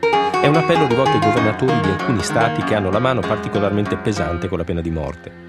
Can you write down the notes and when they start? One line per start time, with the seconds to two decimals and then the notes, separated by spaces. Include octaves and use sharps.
0.03 A#4
0.13 F#2 G#4
0.34 F#4
0.44 D#3
0.54 F#4
0.74 F#2 G#4
0.90 A#4
1.05 D#3 G#4
1.22 F4
1.36 F#2 D#4
1.68 D#3 A#3
1.84 G#3
1.99 F#2 F#3
2.19 G#3
2.30 D#3
2.41 A#3
2.61 F#2
2.93 F3
3.23 F#2 G#3
3.54 F3
3.85 F#2
4.16 F3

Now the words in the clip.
È un appello rivolto ai governatori di alcuni stati che hanno la mano particolarmente pesante con la pena di morte